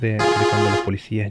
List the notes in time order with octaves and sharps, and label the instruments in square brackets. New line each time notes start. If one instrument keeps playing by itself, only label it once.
[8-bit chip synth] F4 G#4